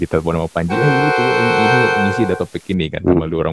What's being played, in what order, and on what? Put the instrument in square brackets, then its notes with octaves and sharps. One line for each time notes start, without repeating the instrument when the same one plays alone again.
[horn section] F#4 A4 A#4 C5 F#5 G5